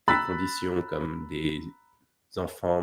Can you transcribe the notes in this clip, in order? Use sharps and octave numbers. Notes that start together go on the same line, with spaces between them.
A#5 B5 E6 F#6 A6 B6